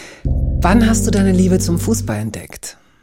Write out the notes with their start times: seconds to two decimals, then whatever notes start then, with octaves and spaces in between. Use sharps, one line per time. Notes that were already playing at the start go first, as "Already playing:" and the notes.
0.25 E1 C2
0.71 G1 G3 A#3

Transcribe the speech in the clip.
Wann hast du deine Liebe zum Fußball entdeckt?